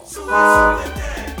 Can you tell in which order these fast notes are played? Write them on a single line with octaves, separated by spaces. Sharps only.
B4 G#3 D#4